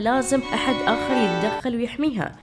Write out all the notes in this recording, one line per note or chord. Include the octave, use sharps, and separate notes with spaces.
F#4 F#5
D4 B5 C#6
G4 A4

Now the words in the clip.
لازم أحد آخر يتدخل ويحميها.